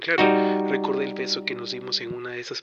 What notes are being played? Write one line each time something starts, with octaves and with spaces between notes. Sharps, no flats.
G3 D#4 F#4